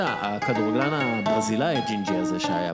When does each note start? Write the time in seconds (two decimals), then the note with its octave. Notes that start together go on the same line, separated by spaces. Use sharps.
0.07 B4
0.42 G#4
0.55 D#4
0.81 F#4
1.00 C#5
1.26 A3
1.75 G#5
2.07 D#4
2.44 D4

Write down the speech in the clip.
הכדורגלן הברזילאי הג'ינג'י הזה שהיה